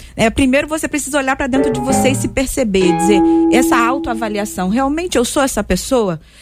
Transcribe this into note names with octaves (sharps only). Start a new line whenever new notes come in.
G4 A4 C#5 D5
C#3 G#4
G#2 G#3 C4 G#4 C#5 G5
A#2 G3
E3 E4 G#4 G#5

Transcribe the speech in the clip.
É, primeiro você precisa olhar para dentro de você e se perceber, dizer essa autoavaliação, realmente eu sou essa pessoa?